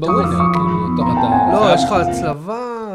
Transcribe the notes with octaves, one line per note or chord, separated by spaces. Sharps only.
F2 C#6 D#6
F3 D6 E6
F2 C#6 D#6
D#3 B5 C#6
D#3
B3
C4 A#5 C6
C4 G5 A5
C4 F#5 G#5
C4 E5 F#5
C4
F5
C4
C#2 F5
A#3